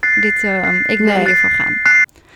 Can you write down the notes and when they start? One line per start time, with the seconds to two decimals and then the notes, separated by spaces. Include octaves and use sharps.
0.03 F#6 A6 C7
0.64 F#6 A6 C7
1.26 F#6 A6 C7
1.86 F#6 A6 C7